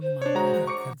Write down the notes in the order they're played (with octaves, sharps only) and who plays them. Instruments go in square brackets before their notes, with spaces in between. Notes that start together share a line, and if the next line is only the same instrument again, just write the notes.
[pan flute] C5
[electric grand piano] D4 C#5
G#3 F#4 A#5
C#6 D6 C#7